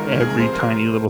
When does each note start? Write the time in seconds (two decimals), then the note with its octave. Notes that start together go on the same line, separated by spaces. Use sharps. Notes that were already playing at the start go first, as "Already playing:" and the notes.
Already playing: G#1 G#2 D#3 G#3 F4 A#4
0.11 A#4
0.20 G#4
0.30 A#4
0.39 C3 F3 C4 C5
0.54 A#4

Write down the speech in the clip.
every tiny little